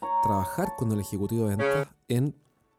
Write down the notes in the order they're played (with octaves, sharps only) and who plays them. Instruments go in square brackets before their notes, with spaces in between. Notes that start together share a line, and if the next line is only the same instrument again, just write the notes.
[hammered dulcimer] C#5 A#5
A5
[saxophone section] C#3 C#4